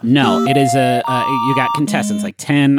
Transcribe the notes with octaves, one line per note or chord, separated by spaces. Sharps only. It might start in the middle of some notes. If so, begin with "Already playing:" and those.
A#3 G4 E6
F5
A#5 D6
G#3